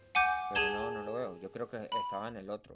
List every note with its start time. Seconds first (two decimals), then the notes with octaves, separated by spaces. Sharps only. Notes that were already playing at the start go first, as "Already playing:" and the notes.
0.15 F#5 G#5 D6 G6
0.55 G#4 G#5 A5 G#6 E7 G7
1.92 B5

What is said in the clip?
pero no, no lo veo. Yo creo que estaba en el otro.